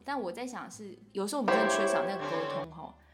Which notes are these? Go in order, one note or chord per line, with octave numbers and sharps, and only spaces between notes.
E4 G4 C5 C#5
D3 C4 C#4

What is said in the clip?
但我在想是有时候我们真的缺少那个沟通哈。